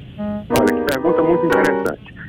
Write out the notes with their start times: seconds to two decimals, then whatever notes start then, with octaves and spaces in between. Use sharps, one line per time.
0.18 G#3
0.50 E2 A#3 B3 D#4 G4
1.04 D#3 B4
1.50 G3 C#4 F#4 A#4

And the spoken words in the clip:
Olha, que pergunta muito interessante.